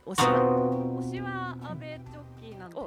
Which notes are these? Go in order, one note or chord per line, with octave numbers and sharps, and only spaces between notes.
B2 C4 D#4 F4 F#4